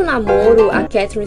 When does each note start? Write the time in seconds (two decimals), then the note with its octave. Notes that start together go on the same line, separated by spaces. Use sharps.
0.27 F#4 B4 F5 G5 G#5
0.41 F#3 G#3 G4
0.58 G4 A5 C6
0.72 B2 D#3 A3 D#4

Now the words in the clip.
o namoro, a Catherine